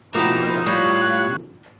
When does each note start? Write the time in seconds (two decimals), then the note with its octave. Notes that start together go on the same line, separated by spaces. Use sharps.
0.15 F3 A#3 D#4 E4 F#4 G4
0.66 A2 G3 F4 C#5 F#6